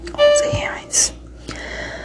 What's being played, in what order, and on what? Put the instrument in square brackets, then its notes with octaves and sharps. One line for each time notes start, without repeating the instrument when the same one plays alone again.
[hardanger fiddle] D5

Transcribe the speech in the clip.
11 reais.